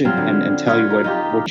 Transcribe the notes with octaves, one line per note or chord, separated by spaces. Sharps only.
F#3 G3 C4 F4
D3
F4 F#4 B4 C#5
A#4
D#4 F4 G4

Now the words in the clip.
it and, and tell you what what